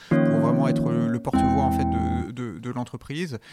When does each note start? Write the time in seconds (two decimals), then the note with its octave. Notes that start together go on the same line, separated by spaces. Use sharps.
0.11 D#3 F3 A#3 C#4 C#5
1.33 E2 G#3 C4 E4 G5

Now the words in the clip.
Pour vraiment être le, porte-voix en fait de, de, de l'entreprise.